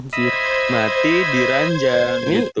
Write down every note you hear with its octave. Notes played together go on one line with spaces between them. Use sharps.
C5 D#5 E5 B5 G#6